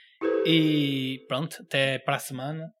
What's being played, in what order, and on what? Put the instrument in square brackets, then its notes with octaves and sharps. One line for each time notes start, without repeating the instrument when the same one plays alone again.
[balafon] E4 G4 A4 B4 C5